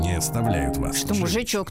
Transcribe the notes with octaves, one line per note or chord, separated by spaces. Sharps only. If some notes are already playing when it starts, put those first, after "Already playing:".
Already playing: C2 C3 D#3 F5
F5
C#3 D#5 G5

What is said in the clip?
не оставляют вас? Что жить? мужичок